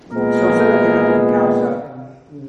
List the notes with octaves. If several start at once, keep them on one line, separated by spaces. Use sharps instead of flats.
A#2 G#3 B3 A#4